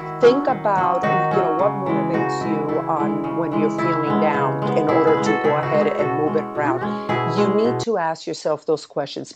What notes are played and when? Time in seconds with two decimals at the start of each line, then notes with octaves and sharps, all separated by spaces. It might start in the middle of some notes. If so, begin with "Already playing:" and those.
Already playing: D#3 E4 F#4
0.21 F#3 C#4
0.48 D#3
0.77 F#3 C#4
1.03 D#3 D#4 F#4
1.31 F#3 C#4
1.59 C#3
1.86 E3 G#3
2.13 C#3 D#4 F#4
2.41 E3 G#3 E4
2.69 C#3 E4
2.96 E3 G#3
3.24 C#3
3.52 E3 G#3
3.78 C#3 E4
4.07 G#3 B3
4.34 C#3
4.62 G#3 B3
4.89 C#3 E4 G#4
5.07 G#4 B4
5.17 G#3 B3
5.26 F#4 A4
5.44 C#3 E4 G#4
5.63 D#4 F#4
5.72 G#3 B3
5.81 E4 G#4
5.99 B2 F#4 A4
6.27 G#3 C#4
6.55 B2
6.81 G#3 C#4
7.09 B2 E4 G#4
7.38 G#3 C#4
7.65 B2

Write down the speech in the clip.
Think mm-hmm. about, you know, what motivates you on when you're feeling down in order to go ahead and move it around. Mm-hmm. You need to ask yourself those questions.